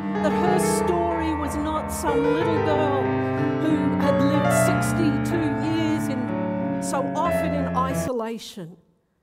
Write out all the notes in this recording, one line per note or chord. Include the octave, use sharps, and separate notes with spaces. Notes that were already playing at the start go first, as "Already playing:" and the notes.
Already playing: G2 D#3
D#2 G#4
A4
E3 G#4
A4
E2
E2
C#2
C#2
D#3 A#4
B4
G#2 A4
G4
C3
C3
D3
F#2
B2 C#5
B2 D5
F5
E5
D2 F5
D3
A2
A2
D3
F#3
C#3
C#3
F2 E5
F2
E3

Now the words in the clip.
that her story was not some little girl who had lived 62 years in so often in isolation